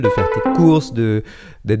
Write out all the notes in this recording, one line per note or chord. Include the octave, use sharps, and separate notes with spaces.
B4
A4
B4
C4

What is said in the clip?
de faire tes courses, d'être